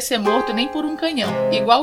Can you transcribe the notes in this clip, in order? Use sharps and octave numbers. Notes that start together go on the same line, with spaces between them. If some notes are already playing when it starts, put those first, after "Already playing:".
G4 G#4 C5
C3 E3 G#3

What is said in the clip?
ser morto nem por um canhão, igual